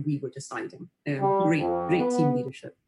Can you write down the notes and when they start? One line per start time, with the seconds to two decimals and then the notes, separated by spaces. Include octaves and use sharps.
1.19 G3
1.58 F2
1.98 B3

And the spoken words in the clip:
we were deciding. Um, great, great team leadership.